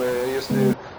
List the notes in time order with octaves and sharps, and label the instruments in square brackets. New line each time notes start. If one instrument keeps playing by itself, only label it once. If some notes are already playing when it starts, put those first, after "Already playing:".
[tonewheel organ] C#3 G#3 B3